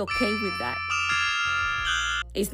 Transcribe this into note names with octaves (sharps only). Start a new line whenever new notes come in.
D6 E6 A6 D7
D6 D#6 F6 E7 F7
D6 F6 G#6 A6 C7 E7
D#6 F#6 G6 F#7 G7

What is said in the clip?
okay with that. It's